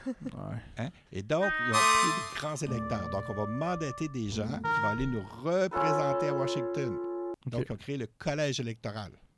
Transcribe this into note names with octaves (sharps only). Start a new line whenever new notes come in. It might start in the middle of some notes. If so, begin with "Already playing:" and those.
D#4
A3 C6 D6 D#6
D#2 A#2 A3 D5
E2 G2 A3
D#3 A#4
C#4 F4 A4 B4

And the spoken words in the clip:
Ouais. Hein? Et donc, ils ont pris des grands électeurs. Donc, on va mandater des gens qui vont aller nous représenter à Washington. Donc, ils ont créé le collège électoral.